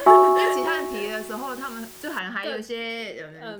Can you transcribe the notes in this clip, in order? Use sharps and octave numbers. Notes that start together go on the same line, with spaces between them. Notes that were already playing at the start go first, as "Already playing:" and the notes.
F#4 E5 G#5 C#6 E6